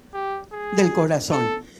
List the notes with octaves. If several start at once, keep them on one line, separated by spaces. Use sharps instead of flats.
G4
G#4
A4